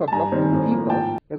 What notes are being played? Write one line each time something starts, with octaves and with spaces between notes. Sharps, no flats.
A5
G2 G#5 A#5
D#3 G3 C4
A2
F3 A#3
G#2 G5 A5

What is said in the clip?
a block with people, you're